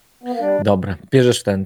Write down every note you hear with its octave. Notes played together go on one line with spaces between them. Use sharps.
B3
A#3
G3 D4